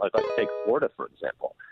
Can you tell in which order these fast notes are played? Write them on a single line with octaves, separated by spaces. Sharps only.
A4 G#4 C5 B4 D#5